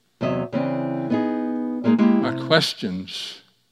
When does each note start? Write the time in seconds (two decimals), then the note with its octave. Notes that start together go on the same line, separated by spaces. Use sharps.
0.21 E2 C3 F#3 D#5 E5
0.52 C#3 E3 C4 D4
1.10 B3 D#4 G#4
1.84 G3 G#3 A#3 D#4 G#4
1.98 G#3 A#3 E4 G4
2.23 C3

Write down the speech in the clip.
My questions